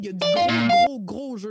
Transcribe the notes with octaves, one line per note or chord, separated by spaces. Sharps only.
D5
F4
A#2
F5